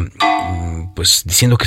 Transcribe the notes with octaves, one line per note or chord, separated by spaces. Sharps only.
D#4 F5 F#5 A5 C#6 D6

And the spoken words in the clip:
mm, pues diciendo que